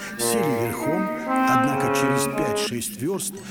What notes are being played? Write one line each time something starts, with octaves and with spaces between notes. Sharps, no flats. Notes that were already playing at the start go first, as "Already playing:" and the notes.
A#2
D#4
C4
C#3
G#3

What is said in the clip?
Сели верхом, Однако через 5-6 верст